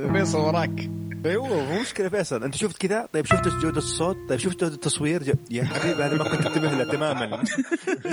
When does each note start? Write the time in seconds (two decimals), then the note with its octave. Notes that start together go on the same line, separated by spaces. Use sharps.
0.09 G#2 E3
3.31 F1 B1 F4 E5 E6
5.70 D#3 F6